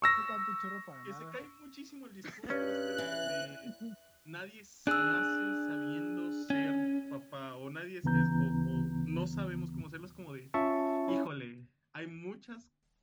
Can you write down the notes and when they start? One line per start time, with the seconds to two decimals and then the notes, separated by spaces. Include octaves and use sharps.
0.02 C#6 E6 A#6
2.50 G2 C#4 F#6
2.98 E3
4.87 D4 G#4 E6 F#6
6.50 C#4
8.03 D2 C#3 E3 B3 A#5 G6
10.54 C#4 F4 E5 A5 C#6
11.08 C#4 E4